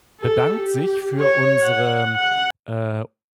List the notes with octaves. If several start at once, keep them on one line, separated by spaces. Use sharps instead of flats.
A4
G4
C#5
F#5
F#5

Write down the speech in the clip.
bedankt sich für unsere äh,